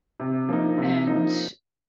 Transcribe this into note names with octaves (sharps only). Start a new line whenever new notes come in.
C3
F3 A#3 D#4
C3
F3 A#3 D#4